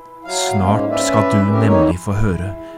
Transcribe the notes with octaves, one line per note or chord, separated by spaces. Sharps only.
F#3 F5
G#2 G#3 A#3 C#4
C#4 B4 D5 E5
A3 C4 C#4 G4 A#4
D#3 A#3 D#4 C#5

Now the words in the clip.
Snart skal du nemlig få høre